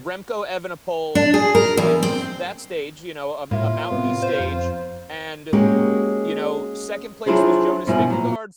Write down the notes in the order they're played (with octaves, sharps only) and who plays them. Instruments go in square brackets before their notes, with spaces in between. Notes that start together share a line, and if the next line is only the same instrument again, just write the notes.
[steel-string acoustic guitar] D4
G#4
A#4
E2
C4
[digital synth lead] A2 [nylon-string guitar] A#3 E5 [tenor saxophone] F4
[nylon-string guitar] C3 B3
[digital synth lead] C5
[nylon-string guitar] F2
G#3 A#3 C#4 F#4 G4
F#3 D4 E4 F4 G#4 C5
G2 B2 F3 E4 F4 G#5
A#2 F#3